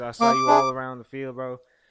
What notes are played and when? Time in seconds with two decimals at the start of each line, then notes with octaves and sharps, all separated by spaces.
0.21 A#3 D6
0.47 D4 G#4